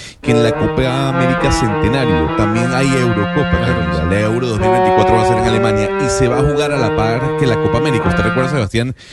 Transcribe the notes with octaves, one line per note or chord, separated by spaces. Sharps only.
D3
D#3
E3
F3
E3
D#3
D#3
E3
F3
F#3
G3
G3
D3
D#3
D#3
F3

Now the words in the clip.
que en la Copa América Centenario también hay Eurocopa, Claro, Camila. sí. La Euro 2024 va a ser en Alemania y se va a jugar a la par que la Copa América. ¿Usted recuerda, Sebastián,